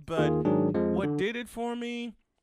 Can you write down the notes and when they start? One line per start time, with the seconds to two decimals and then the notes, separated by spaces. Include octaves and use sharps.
0.17 D#2 D#3 A#3 F4 G#4
0.45 G#2 D#3 F#3 D4 G#4
0.74 F2 F3 G#3
1.03 D3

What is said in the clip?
But what did it for me